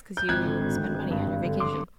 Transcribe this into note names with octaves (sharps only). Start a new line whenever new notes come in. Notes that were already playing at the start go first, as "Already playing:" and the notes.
G6
G#1 F#6 G#6
D3
G#1
G#1
G#1
G2
G2
D3
C6 D6